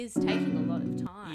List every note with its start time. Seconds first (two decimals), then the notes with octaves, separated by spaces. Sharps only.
0.16 D3 F#3 C#4
0.51 B2
0.86 B2